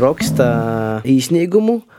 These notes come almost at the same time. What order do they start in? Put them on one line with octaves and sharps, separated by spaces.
A3 C4 D#3